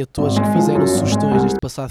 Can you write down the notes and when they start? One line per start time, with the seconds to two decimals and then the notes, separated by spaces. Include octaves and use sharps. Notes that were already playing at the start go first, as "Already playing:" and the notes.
0.18 G#1
0.36 G#3
0.55 F3
0.75 F#2
0.93 G#1
1.12 G#3
1.31 C2